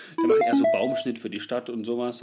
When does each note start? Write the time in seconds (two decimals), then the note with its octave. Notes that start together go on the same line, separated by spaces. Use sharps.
0.18 E4
0.30 A4
0.41 F5
0.53 C#4
0.64 E5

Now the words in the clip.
der macht eher so Baumschnitt für die Stadt und sowas.